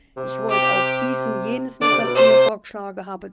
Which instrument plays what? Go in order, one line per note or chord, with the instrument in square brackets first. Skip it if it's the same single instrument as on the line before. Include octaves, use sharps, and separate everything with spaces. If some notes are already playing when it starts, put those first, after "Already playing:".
[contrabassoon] C3
[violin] G4
[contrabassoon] D3 [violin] D5
[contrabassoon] C3
B2
[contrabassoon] C3 [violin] C5